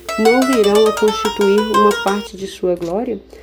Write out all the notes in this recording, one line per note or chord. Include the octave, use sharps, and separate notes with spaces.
E5
F#5
E5
D#5
D5
D5
D#5
A#4
A4
A#4
A#4
B4
C5
A#4
A#4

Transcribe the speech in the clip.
não virão a constituir uma parte de sua glória?